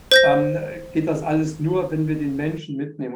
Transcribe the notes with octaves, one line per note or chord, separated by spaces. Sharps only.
C5 G6 A#6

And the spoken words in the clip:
ähm, geht das alles nur, wenn wir den Menschen mitnehmen.